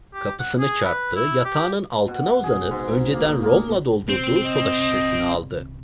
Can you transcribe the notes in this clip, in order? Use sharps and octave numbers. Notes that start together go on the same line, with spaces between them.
G4
F#5
G#4
B4
E4
G4
B2
G#4
G#2
A#3
A#3
C4
D#5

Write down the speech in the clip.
Kapısını çarptı, yatağının altına uzanıp önceden romla doldurduğu soda şişesini aldı.